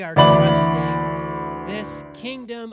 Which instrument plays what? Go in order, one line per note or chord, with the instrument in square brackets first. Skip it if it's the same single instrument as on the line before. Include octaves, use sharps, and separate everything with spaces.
[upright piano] D2 E3 D5 B5 F#7